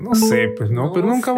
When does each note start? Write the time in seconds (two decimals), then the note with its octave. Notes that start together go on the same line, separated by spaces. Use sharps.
0.12 A3
0.22 A4
0.32 B4